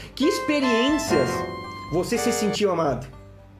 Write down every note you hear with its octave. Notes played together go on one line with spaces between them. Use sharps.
C5
E5 A5 C6 A6
E2 A2 F3 F#4 C5 F6
C6
G#4 A#4 D5 F#5